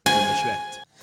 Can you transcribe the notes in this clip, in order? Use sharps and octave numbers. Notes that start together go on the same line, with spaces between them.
G#5